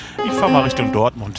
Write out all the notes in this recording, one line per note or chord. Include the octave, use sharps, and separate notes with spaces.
G#4
C4
C#5
C4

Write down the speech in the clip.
Ich fahre mal Richtung Dortmund.